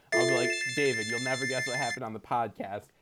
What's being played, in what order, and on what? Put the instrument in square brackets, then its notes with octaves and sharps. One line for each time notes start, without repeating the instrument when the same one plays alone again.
[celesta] F4 A4 E5 [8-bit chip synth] A6 C7
[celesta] E7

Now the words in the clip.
I'll be like, David, you'll never guess what happened on the podcast.